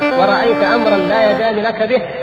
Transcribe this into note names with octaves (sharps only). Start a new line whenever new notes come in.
D4
C4
D4
D4
C4
C4